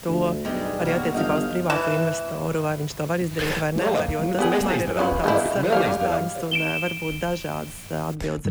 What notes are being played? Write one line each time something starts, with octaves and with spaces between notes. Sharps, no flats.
D2
B1 G3 G#3
C3 A#3 F#4
G1 D#4 F5
E3
A#3
B3 G4 G#4
C#4 F4 B4
G#3 D#4 E4
G4 C#5 F5
D7 E7 G7